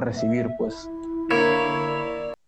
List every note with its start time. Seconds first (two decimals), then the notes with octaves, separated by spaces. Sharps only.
0.17 E5
0.67 E4
1.31 D3 A#3 E4 C#5
1.86 D5